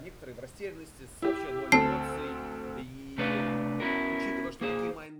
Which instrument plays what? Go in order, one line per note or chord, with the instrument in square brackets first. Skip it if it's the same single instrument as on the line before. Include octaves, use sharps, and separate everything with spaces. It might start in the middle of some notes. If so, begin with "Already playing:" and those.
[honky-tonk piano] E4 G4
[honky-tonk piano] D2 C4 A4 [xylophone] A5 C7
[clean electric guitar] C3 A3 D4 B4 D5 F5
B3 C#4 E4 F#4 A#4
A#3 G#4 C5